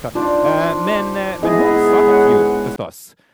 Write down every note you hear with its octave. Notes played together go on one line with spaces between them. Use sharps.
D4 D#4 F4 C5
G#2 B3 E4 G#4 D#5
G#3 C#5 F#5